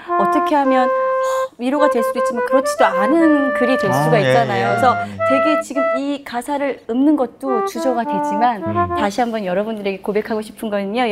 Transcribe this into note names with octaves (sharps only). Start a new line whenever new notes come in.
F4
C5
C5
C5
C5
B4
C5
D5
E5
C5
D5
F5
E5
E5
G4
E4
D4
E4
F4
F4
D4